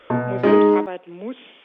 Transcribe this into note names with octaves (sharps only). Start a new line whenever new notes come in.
B2
G#3 D#4